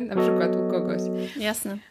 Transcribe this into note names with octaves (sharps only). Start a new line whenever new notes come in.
F#3 B3 F#4 A4 C#5 D#5